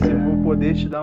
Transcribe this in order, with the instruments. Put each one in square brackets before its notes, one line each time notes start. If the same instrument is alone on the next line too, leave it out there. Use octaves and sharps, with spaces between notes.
[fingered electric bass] E1 G#3 A3 D4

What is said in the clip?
se eu vou poder te dar